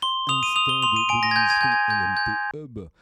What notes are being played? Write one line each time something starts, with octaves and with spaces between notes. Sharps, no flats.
C6 G7
D#6 F7
D#7
D#6 F7
G7
C6 F7
D#7
G#5 D7
A#6
G#6
G#5 G6
G#6
G#5 G6
G#6
G6
G6